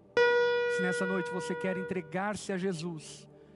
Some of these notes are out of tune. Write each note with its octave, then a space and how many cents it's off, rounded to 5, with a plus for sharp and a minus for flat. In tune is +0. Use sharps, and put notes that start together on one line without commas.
B4 -45